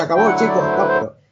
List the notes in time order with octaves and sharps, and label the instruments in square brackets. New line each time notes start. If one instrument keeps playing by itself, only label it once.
[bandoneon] D3 F#3 A3 E4 [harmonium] G5
[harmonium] F#5
F#5
D5
C5
B4
C5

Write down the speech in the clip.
acabó, chicos, no, pero